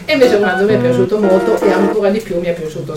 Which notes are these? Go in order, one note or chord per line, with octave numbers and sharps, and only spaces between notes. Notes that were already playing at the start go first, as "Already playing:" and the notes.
E4 F#4
F#5
B2 B3
E4 F4 A#4
D#4 F4 A4 A#4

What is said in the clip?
E invece il romanzo mi è piaciuto molto e ancora di più mi è piaciuto